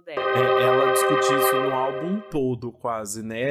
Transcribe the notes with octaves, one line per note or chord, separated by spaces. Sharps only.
G4 C5 D#5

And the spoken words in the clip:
dela. É, ela discute isso no álbum todo, quase, né?